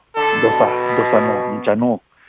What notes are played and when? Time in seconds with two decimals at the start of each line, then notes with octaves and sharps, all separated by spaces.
0.16 D3 A4
0.49 B2